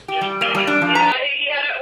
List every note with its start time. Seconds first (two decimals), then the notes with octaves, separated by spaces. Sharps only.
0.08 G4
0.21 G3
0.41 A#3
0.55 G3
0.67 D4
0.82 F3
0.95 A#5